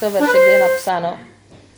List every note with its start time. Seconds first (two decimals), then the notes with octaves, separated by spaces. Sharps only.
0.20 D4
0.27 B4
0.33 C5